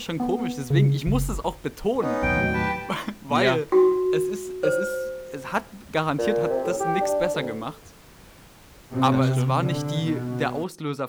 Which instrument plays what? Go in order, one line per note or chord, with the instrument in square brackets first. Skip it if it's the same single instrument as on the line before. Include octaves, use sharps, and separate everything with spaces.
[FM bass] B3
C#3
F#1
[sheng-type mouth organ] B3 C#4 D#4
[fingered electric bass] B1 E2 [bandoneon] G5
[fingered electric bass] D#2 A2 F#3
[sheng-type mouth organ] G4 B4 A5
[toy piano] F#4
C5
[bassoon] A#2
C3
A2
G4
D4
D2
[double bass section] C3
D3
B2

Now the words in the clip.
schon komisch, deswegen, ich muss es auch betonen. Weil Ja. es ist, es ist, es hat garantiert, hat das nix besser gemacht. Aber es war nicht die, der Auslöser